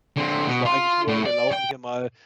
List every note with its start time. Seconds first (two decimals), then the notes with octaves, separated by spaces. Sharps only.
0.16 D3 C4
0.47 B2
0.65 F4
1.08 A2
1.26 D5
1.52 G5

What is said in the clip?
Also es war eigentlich nur, wir laufen hier mal,